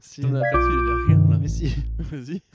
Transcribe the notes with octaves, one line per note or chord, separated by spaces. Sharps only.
C3
D5 F5 G#6 B6
B1 F4 D6 G6 D7
G2 C3 D#3
A1